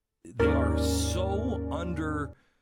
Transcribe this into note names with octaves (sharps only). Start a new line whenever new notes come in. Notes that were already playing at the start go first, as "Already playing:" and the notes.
D#2 G#2 C#4 A#4 D5